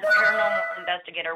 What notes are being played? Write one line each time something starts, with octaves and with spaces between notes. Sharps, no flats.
D#5
F#6
D#6
E5